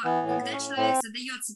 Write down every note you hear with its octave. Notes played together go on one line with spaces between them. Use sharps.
E3 B3
A2
B3
A2
C#4
A2
A2 C4